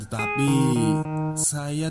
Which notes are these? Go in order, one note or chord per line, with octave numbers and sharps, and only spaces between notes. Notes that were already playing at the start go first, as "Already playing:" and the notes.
G#4
D#3
D#3
D#3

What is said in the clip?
tetapi, saya